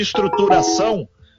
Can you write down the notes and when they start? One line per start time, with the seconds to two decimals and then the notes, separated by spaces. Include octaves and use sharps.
0.15 B4 G#5
0.33 G#4 A#5
0.50 E4 F#5
0.67 E4